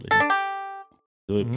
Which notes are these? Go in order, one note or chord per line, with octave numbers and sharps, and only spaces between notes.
A4
D4
G4